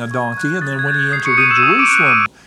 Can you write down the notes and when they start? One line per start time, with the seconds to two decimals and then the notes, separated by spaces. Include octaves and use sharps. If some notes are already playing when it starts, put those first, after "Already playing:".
Already playing: G#6
0.11 C#6
0.37 F#6
0.61 D#6 A6
0.79 G#6
0.87 G6
0.96 G#6
1.12 D#6 C7
1.25 C#6 C#7
1.38 D#6 G6 D#7
1.51 E6 E7
1.63 C#6 D#6 D#7
1.79 D6 D7
1.88 F#6
2.07 D#7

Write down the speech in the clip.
a donkey, and then when he entered in Jerusalem,